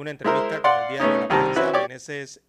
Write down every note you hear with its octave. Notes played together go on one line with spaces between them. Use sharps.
G#3 E4 A#4 C5
D5 F5 F#5 C6
A3 B3 C#4 D#4
C2 D#3 G3 C4 A5 A#5
C4 C#4 E4 F#4 B4
G4 C#5 D5 D6